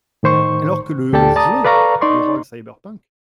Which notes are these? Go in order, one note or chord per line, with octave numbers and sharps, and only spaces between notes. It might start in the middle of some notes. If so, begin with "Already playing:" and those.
A2 D#3 C5 C#6
D2 G4 A4 D5 G5 A5
D5 A5 A#5 D#6
A4 B4 D5 F5 A#5 C#6
D#4 D5 C6 C#6